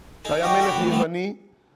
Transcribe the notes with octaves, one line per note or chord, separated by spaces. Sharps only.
D#4 G#4 A4
F#4 G4 C#5 D#5 F#5 G5
C#4 F#4 A4 F#5 G5 B5
F2 A2 E3
G3 A3 B3 A4